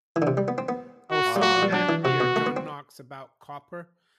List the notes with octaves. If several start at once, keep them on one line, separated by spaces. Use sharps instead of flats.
E3
D3
C3
G3
B3
C4
B3
F#4
G3
A3 F#4
G3
F#3 D4
E3
C3 F#4
B2
A3
B3
C4